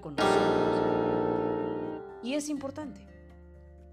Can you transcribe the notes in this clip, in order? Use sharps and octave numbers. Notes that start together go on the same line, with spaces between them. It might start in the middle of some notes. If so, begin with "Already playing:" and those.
A#1 F#2 G3 D#4 A4